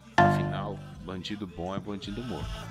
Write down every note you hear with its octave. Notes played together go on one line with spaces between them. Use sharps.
G1 F4 A5